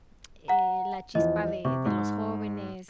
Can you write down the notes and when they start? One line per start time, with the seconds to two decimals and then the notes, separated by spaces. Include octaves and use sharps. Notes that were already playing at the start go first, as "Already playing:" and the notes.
0.48 F#5 A#5
1.15 E2 F3 D#5
1.65 C3 C#6
1.86 G#2